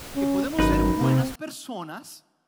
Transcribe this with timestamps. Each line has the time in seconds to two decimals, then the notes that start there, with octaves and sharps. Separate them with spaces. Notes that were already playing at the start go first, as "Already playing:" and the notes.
0.16 C#4
0.59 G#1 F#2 D#4 B4
1.01 C3 C4